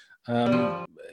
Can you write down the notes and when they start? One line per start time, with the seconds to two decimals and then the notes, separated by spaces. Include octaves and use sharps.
0.46 G3
0.52 F3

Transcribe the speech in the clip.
Ähm,